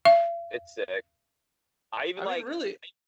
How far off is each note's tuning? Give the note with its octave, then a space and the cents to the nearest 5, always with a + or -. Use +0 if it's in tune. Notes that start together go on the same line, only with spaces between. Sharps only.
F5 -45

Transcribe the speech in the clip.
It's sick. I even I like mean, really,